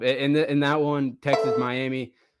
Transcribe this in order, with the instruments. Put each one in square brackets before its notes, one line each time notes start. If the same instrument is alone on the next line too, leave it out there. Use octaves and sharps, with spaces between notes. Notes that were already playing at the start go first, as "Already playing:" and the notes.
[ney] A4 [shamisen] E5